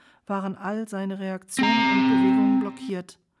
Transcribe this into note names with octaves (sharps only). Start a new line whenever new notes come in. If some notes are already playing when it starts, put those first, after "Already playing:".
C4 A#5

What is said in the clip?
waren all seine Reaktionen und Bewegungen blockiert,